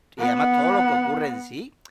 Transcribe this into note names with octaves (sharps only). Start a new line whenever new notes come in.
B3 F#5